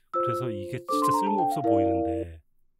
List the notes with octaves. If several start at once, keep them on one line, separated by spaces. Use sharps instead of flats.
F4 C5 E6
D4 A4 C5 D6
C6
A#5
A5
G5
F5
E4 A#4 D5 F5